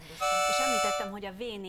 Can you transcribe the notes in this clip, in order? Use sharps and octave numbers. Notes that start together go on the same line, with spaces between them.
D5 F#5 E6